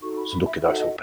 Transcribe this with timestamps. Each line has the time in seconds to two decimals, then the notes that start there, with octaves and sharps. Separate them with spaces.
0.01 D#4 F#4 A4 C#6
0.17 B5
0.32 B5
0.47 E5
0.63 D#4 F#4 A4 F#5
0.71 E5
0.79 D#5